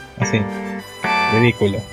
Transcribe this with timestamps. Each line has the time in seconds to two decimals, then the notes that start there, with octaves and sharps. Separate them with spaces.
0.22 G3 A#3 A4
1.04 F#3 A3 A5 D6